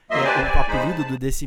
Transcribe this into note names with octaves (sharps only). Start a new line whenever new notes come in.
E2 F#3 A#3 D#5 E5 C6
G4 B4 C5 D5 G#5 A5
D5 G#5
D#2 G#3 D#4 C5 B5
A5